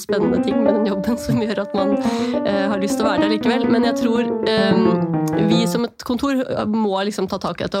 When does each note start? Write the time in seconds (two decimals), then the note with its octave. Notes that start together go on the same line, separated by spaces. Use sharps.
0.09 G#3
0.23 B3
0.37 C4
0.51 C#4
0.66 D4
1.78 C#4
1.92 C4
2.05 A#3
2.19 B3
2.34 D4
2.53 C#4
2.71 C#4
2.90 C4
3.03 D4
3.18 D#4
3.41 B3
3.45 A#3
3.64 B3
3.83 C#4
4.01 B3
4.15 A#3
4.30 A3
4.43 A3
4.57 G3
4.71 F#3
4.85 F3
5.00 E3
5.13 D#3
5.33 E3
5.51 F3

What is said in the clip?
spennende ting med den jobben som gjør at man uh, har lyst til å være der likevel. Men jeg tror um, vi som et kontor må liksom ta tak i dette.